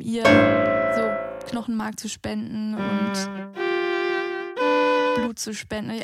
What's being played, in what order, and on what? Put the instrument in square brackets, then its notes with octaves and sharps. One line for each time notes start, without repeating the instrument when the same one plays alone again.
[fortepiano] A1 G2 [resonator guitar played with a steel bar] C5 C#5 [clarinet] E5
[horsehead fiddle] G3
F4 G4
D4 B4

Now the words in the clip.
ihr so Knochenmark zu spenden und Blut zu spenden.